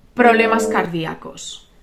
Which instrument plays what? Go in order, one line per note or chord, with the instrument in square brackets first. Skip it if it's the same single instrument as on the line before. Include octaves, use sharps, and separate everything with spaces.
[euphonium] G#2 [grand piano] A3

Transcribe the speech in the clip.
problemas cardíacos.